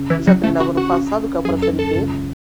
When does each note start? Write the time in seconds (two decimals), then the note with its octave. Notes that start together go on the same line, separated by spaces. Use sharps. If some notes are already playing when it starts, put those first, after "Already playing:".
Already playing: C#3
0.10 E3
0.19 E4
0.27 F#3
0.43 C#3 A3
0.60 F#4
0.69 C#4
0.77 F#4
0.94 C#4
1.20 C#4
1.45 F#2 G#4
1.62 A4
1.70 F#2
1.79 A4
1.95 C#2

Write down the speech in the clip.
já treinava no passado, caiu pra Série B.